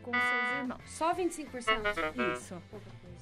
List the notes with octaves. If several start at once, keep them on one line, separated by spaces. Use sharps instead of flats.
B3
A3
G#3
E3
D#3
B2